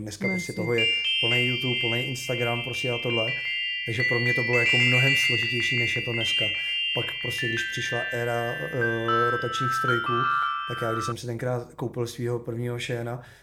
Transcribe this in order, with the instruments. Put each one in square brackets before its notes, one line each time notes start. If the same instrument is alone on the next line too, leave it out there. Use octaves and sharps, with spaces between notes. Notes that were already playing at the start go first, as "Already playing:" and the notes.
[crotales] C7
D7 F7
E7 G7
C7 E7
D7 F7
E7 G7
D7 F7
E7 G7
D7 F7
B6 D7
C7
B6
B6 D7
C7 E7
D7 F7
C7 E7
B6 D7
B6 D7
C7
B6
B6
C7
B6 D7
C7 E7
G7
D7 F7
C7 E7
B6 D7
C7
B6
A6
G6
G6
E6
F6
D6
D6
F6
F6